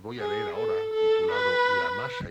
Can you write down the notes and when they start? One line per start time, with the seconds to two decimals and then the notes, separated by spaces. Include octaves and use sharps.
0.19 G#4
0.56 A4
0.94 A4
1.31 B4